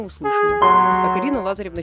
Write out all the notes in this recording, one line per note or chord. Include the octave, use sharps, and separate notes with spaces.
G#4
F#3 C6